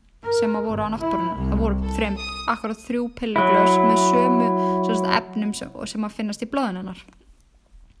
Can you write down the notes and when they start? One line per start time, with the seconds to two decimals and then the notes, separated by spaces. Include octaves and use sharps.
0.23 A#4
0.67 G#1
0.98 E4
1.35 C2
1.81 A4
2.17 D#6
3.36 F#3 E4